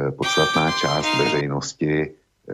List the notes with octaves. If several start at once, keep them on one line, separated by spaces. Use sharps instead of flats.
G5 D6
C6
D#4 F5